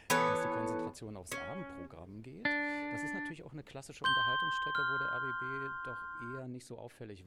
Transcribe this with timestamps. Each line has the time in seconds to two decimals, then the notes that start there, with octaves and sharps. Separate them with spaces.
0.10 E3 B3 A4 C#5
1.32 C#4
2.45 D4
4.04 C6 G6 G7
4.75 F6